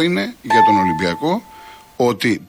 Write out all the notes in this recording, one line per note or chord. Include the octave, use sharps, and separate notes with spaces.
A5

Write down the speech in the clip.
είναι για τον Ολυμπιακό ότι